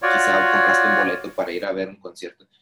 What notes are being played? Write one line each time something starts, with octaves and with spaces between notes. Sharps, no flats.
F4 F#4 C#5 D5